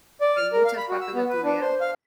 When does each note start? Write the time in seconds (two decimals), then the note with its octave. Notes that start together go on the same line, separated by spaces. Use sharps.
0.21 D5
0.37 F6
0.53 A#4
0.65 F5
0.77 B5
0.90 F#4
1.01 E6
1.14 B3
1.29 B4
1.44 D4
1.61 C5
1.81 F5